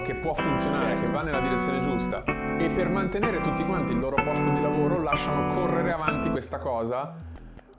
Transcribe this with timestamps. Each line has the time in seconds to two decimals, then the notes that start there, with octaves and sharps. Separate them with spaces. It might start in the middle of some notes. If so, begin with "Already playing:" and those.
Already playing: F#4
0.38 E3 G3 C4 E4
1.33 F#3 B3 F#4
2.28 D3 A3 C4 F#4
3.23 E3 G3 C4 G4
4.18 D3 F#3 B3 A4
5.12 D3 F#3 B3 D5
6.08 E3 A3 C4 E5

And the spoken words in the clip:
Che può funzionare, certo. che va nella direzione giusta. E per mantenere tutti quanti il loro posto di lavoro lasciano correre avanti questa cosa